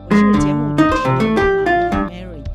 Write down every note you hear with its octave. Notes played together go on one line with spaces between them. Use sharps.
G#3
D3
D#4
C5
C3
A3
G4
F4
G2